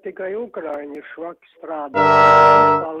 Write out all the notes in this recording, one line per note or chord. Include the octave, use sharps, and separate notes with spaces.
G2 D3 A#4 E5